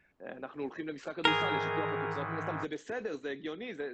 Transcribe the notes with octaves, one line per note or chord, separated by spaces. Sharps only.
G#2 D#3 E3 G#4 A#4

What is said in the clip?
אנחנו הולכים למשחק כדורסל, יש את לוח התוצאות מן הסתם, זה בסדר, זה הגיוני, זה,